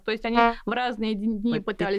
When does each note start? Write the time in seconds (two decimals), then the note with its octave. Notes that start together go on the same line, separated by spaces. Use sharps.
0.36 A#3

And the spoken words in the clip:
То есть они в разные дни По пытались...